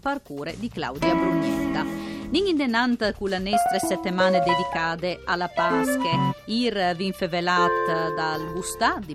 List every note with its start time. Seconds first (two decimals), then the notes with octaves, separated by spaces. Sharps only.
1.02 E2 G#3 C#4 E4
3.53 F5
3.66 F#5
3.83 E4
4.20 C#5
4.34 F5
4.49 B5
4.73 G#5
5.57 E5 B5
5.70 C4 A4
5.87 D5
5.99 B5
6.12 C#3 F#3 C4
7.55 F4 A4 C5 C6 G6 A6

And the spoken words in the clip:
parcure di Claudia Brugnetta. Nin indenant con la nestre settimane dedicate alla Pasche, ir vin fevelat dal Gustà di